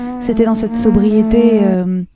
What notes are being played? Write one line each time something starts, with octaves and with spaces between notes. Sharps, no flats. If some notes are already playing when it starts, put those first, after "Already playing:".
Already playing: B3
A3
A#3
A3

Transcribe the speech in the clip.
c'était dans cette sobriété